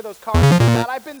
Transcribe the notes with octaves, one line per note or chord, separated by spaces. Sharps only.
E2
C#3
F3
A#2